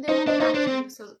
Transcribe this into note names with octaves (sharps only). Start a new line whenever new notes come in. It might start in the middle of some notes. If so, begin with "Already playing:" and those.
D#4 C5 D#5
D4 C5 D#5
D#4 C5 D#5
D4 C5
C4